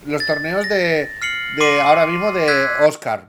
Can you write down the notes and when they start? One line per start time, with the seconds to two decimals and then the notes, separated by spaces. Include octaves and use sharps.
0.20 A6
0.64 A#6
1.22 F6 C7 C#7 F#7
1.60 C6 D6 C7 D#7
2.48 E6 F#6 G#6 B6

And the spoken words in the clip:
los torneos de, de ahora mismo de Oscar,